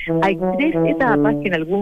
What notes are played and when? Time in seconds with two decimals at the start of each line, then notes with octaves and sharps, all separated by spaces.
0.08 E3
0.40 F#3
0.74 E3
1.06 D3